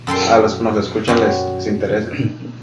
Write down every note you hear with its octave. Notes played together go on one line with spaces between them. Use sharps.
F#2 A4 G5 C6
F#2 F#4 G4